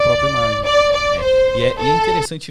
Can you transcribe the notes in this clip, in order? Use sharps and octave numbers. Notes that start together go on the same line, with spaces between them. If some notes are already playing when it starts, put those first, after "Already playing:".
Already playing: D5
D5
D5
C5
A4